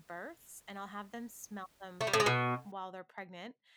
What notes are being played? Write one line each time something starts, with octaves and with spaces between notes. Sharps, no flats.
A3
G3
A2
G#3
B2